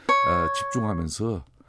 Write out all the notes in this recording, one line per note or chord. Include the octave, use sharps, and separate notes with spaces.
C#5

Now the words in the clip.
어, 집중하면서